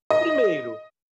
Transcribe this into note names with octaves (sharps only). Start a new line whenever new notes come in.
D#5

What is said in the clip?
primeiro,